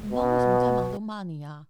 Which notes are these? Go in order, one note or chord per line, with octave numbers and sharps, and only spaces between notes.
B2